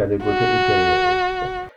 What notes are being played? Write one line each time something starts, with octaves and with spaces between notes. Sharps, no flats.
F#4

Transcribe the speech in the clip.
eine gute Idee ist.